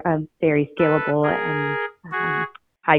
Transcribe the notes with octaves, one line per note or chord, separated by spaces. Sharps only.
A4 B4
G#4 A#4
F#4 G#4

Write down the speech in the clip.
a very scalable and um, high